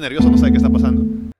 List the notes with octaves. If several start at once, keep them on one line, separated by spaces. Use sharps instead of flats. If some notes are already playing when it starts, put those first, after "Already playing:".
D#2 A3 B3